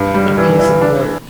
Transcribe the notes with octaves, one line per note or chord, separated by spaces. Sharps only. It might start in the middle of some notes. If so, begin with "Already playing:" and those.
Already playing: G2
G3
E3
E3
D4